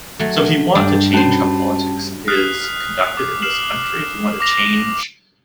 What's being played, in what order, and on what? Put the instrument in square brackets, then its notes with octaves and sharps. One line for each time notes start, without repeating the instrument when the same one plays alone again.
[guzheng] F#3 A3
G2 G3 D4
[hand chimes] C#4 F#4 A5 [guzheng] B4 C5
[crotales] D#6 F6 F#6 B6 C7
D6
F6 C7 E7 F#7
D6 A#6 F7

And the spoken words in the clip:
So, if you want to change how politics is conducted in this country, if you want to change